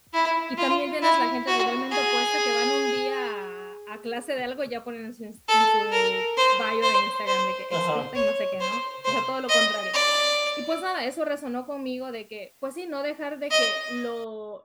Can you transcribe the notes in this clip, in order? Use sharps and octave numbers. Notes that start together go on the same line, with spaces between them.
E4
F4
E4
F#4
G#4
A4
A#4
C5
C5
C5
C5
C#5
C5
C5
D#5
D5
D#5